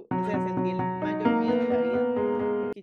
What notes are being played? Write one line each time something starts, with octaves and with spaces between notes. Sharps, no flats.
F#3
F#3
F#3
F#3
D#4
A#3
B3
B3
B3
G#3
G#3